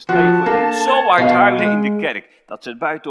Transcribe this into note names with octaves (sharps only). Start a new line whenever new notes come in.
F3 F#4 A5
A#3 D4 A4
C#5
B2 D#5 F5
G#3